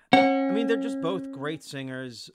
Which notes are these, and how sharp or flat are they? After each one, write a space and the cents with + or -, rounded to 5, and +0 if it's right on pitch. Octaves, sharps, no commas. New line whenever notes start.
C#4 -35 F#5 +0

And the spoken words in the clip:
I mean, they're just both great singers.